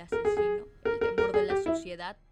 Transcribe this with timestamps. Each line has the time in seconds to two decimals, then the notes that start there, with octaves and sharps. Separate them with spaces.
0.12 A#4
0.25 G#4
0.37 G#4
0.85 A#4
1.01 A#4
1.18 A#4
1.34 G#4
1.50 G4
1.66 E4